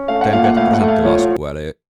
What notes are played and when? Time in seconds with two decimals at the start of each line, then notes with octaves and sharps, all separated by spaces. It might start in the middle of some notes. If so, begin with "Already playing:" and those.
Already playing: C#4
0.08 A3 F5
0.21 F#5
0.32 A#2 F5
0.44 F#5
0.57 A2 F5
0.73 F#5
0.81 A3
0.89 F5
1.05 F3 C#5